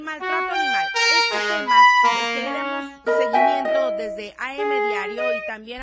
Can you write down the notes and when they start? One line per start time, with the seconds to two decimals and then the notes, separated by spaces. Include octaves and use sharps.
0.20 F#4
0.53 G5
0.94 A#4
1.31 G#3
1.67 B5
2.03 A#3
2.44 C#4
3.06 A#4 D#5 B5
3.33 F#4 E5 G5 G#5
3.65 E4 D#5
4.57 G#4
5.18 D#5